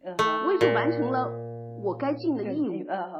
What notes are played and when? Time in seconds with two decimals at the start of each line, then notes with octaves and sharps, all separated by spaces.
0.19 A3
0.61 A#2